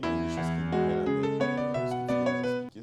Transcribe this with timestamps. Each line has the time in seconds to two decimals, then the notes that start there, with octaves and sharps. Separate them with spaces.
0.03 E2 E4
0.37 E2
0.72 G#3 F#4
0.89 F#4
1.06 C#3 G#4
1.23 A4
1.40 B3 C#5
1.57 D5
1.74 B2 E5
1.91 F#5
2.08 B3 D5
2.26 C#5
2.44 B4